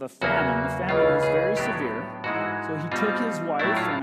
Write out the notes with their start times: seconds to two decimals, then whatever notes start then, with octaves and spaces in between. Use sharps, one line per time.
0.21 E2 C#3 F#3 A#3 F#4
0.89 C#2 C#3 E3 F4
1.23 G#4
1.57 A2 F#3 B3 D4 G4
2.24 G#2 E3 G#3 F#4
2.92 B2 G3 C4 D#4 F4
3.59 A2 F#3 A3 D4 E4
3.77 F4